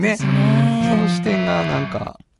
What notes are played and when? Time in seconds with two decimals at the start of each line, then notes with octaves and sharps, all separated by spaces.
0.20 C#3 C4
0.81 F3
1.27 F#3 E5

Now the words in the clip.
ですね。その視点がなんか、